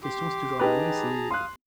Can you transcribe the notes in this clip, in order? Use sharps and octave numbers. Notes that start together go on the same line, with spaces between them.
G4 C6 D6
D#4 G4 G#4 B4 A5 A#5
F5 C6 D#6 F#6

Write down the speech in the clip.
question, c'est toujours la même, c'est